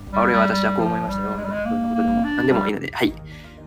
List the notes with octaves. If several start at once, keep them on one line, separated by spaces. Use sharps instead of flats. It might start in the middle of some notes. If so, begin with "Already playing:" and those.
G3
G3
G3
F3
G3
G#3
G3
G#3
A#3
A#3
D4
G3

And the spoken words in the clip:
俺は私はこう思いましたよ、みたいな風なことでも何でもいいので、はい。